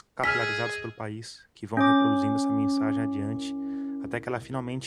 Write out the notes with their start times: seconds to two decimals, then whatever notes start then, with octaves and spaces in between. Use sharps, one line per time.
0.24 G#4 D#5 G#5 E6 F6 B6
1.77 C#4 D6